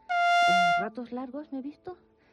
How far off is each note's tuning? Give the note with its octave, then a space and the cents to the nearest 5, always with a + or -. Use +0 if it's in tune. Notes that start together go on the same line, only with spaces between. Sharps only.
F5 +0